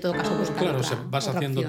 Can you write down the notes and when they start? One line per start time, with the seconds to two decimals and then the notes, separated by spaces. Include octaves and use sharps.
0.12 C#2 D3 A6
0.24 G#3 A3